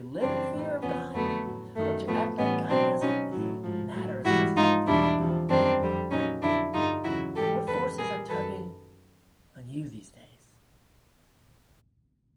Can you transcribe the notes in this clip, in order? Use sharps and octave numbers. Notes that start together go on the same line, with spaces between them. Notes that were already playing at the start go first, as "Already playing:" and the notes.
F#2 C#3 E3 G3 C4 D4
A2 E3 G3
E2 C3 F3 B3 C#4
F2 D3 F#3 A3 B3
A2 F#3
F#2 D#3 F#3 A3
A2 F3 A3 B3
A2 E3 G3 B3 C#4
B2 F#3 C4 D4
B2 F#3 C#4 D#4
A2 F#3
G#2 F3
A2 F#3
G#2 E3 G3 E4 F#4
G#2 F3 D#4 F4
E2 B2 G3 D4 E4
E2 C3 F3
F#2 D#3 G3 C4 D4
F2 D3 G3
A#2 F#3 C#4 D#4
F2 D3 F#3 D4 E4
G2 D3 G3 D#4 F4
E2 C#3 F#3 E4 F#4
G#2 E3 G3 G4 A4
F2 C#3 E3 G3 A4 B4
A#2 G3 G#4 A#4
F#2 D#3 F#3 A4 B4